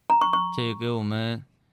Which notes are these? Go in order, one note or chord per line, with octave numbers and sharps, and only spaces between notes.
A#5
C#6
C#6